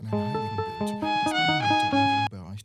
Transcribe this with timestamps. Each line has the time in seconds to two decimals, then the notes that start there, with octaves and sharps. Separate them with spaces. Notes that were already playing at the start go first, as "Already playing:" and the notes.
0.12 G#3 A5
0.35 A4
0.58 A4
0.81 G#3
1.02 D#4 G#5
1.26 D#4
1.33 F#5
1.48 D#4
1.63 G#5
1.70 D#4
1.93 C#4 G#5